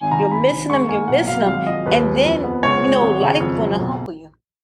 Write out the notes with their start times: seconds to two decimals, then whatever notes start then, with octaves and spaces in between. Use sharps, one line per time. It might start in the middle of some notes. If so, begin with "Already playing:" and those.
Already playing: G#1 D#3 G#5
0.12 D#3 A#5
0.31 G#1 B5
0.51 D#3
0.70 G#2 C#6
0.89 A#3 G#5
1.08 B1 F#5
1.28 F#3 F5
1.46 G#1 F5
1.66 F3 D#5
1.86 D#2 B4
2.06 G#3
2.25 F2
2.44 B3
2.63 C#2 C#5
2.83 G#3
3.02 G#1
3.21 C#3
3.40 F2
3.60 F#3
3.79 B1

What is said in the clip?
You're missing them, you're missing them. And then, you know, life gonna humble you.